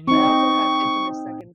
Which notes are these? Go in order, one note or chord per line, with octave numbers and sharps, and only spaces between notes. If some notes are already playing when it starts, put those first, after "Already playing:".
C4 D#4 C#6